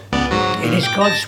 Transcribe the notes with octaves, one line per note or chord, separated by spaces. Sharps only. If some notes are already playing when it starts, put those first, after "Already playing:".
C#2 B3 D5
G#2 F#3 F#4
A#2
G5 D6
A5 A#6